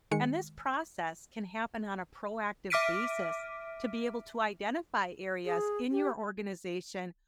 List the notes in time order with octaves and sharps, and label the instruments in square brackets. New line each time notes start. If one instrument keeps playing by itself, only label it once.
[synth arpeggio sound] D#3 G#3 C#7
[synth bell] E5 D6 F6 B6 D7 D#7
[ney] G#4
G4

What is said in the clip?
And this process can happen on a proactive basis to be able to identify areas in your organization